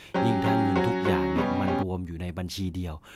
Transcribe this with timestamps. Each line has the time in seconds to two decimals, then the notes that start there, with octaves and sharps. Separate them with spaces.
0.14 F#3 C#4 G4
0.44 F#3 C#4 G4
0.76 F#3 C#4 F#4
1.05 F#3 C#4 F#4
1.36 B2 G3 C#4 G4
1.67 C#4 G4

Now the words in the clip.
ยิ่งถ้าเงินทุกอย่างเนี่ยมันรวมอยู่ในบัญชีเดียว